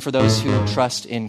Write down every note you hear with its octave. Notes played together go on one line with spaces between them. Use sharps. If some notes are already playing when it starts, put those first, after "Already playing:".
A2
G#2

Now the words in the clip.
for those who trust in